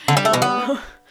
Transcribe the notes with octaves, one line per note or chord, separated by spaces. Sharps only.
D3
G3
A3
B2
B3